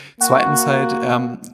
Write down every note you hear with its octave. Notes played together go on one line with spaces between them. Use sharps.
A#3 F#4